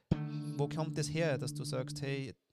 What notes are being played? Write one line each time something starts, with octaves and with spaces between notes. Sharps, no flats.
D3 D#3 G#3 A3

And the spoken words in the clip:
wo kommt es her, dass du sagst, hey,